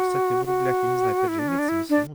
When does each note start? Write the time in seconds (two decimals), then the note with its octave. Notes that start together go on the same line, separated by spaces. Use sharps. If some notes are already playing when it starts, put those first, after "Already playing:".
Already playing: F#4
0.46 F#4
1.28 E4
1.39 D4
1.48 C#4
1.59 D4
1.69 E4
1.89 D4